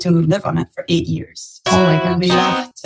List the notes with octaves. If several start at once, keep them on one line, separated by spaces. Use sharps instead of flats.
E4 F#4
B3 C4 D#4